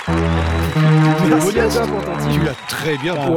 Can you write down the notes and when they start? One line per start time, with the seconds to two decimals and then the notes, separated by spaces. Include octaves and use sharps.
0.07 E2
0.75 D#3
1.56 D2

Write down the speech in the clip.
Merci à toi pour ton titre. Tu l'as très bien prononcé.